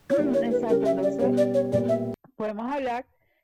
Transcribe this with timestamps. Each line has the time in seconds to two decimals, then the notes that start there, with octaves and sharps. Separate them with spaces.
0.10 C#5
0.17 D3 G3 A#3 E4 D5
0.34 C#5
0.51 B4
0.69 C#3 G3 C#4 A#4
0.85 E5
1.03 D5
1.20 B2 G3 B3 C#5
1.38 D5
1.54 C#5
1.72 A#2 G3 B3 D5
1.89 E5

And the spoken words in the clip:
exacto. Entonces, podemos hablar